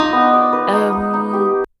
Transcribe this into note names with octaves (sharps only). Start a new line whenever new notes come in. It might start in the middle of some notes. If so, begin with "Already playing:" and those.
Already playing: D#4 F4 D5
B3
D5
B4
D#4
D#4
D#4
G4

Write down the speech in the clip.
Ähm,